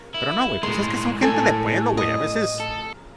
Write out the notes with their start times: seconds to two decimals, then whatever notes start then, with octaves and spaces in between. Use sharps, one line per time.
0.14 E4
0.63 A2 G#3 C6
1.22 A2 A4 G#5
1.97 D#5
2.60 A4